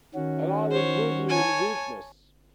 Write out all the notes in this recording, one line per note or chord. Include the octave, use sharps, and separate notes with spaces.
D#3 C#4 F#4
C5 C#5
C#5 G#5 A5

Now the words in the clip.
And I was with you in weakness